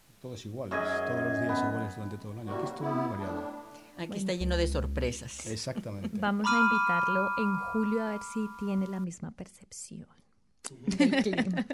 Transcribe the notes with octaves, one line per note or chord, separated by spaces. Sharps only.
F#2 G#4 D#5 G#5
B3
A2 C3 G3 A#3 F#4
B3 E4
A2 D4
C#2
A#5 B5 D6 F6 D#7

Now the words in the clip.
todos iguales, todos los días iguales durante todo el año. Aquí es todo muy variado. Aquí está lleno de sorpresas. Exactamente. Vamos a invitarlo en julio a ver si tiene la misma percepción.